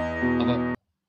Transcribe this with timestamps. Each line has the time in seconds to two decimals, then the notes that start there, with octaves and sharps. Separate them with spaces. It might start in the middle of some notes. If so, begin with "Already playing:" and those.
Already playing: E2 D#5
0.22 B2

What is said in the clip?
aber